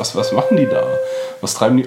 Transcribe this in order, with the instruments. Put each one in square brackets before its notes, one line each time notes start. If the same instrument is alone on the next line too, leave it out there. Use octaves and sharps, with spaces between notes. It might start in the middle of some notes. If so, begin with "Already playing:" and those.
[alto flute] C5